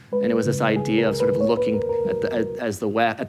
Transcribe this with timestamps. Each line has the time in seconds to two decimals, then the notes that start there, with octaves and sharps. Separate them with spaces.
0.12 G#3 B4
0.45 C#3
0.76 C#2 G#4
0.98 A#4
1.09 C#2
1.20 B4
1.41 A#3 C#5
1.57 B4
1.73 D#2 A#4
1.89 A#4
2.05 F#3
2.37 F#3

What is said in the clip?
and it was this idea of sort of looking at the, as the West, at